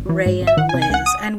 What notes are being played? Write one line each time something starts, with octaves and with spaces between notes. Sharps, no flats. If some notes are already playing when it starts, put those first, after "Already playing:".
Already playing: G#1
E3
G#2
G#1
E5
D#3 F#5
G#5
C3
G#5
C#2 F#5
D#6